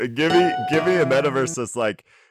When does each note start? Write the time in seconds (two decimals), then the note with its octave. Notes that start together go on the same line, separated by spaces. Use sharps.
0.30 F#5
0.73 E3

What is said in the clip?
Give me give me a metaverse that's like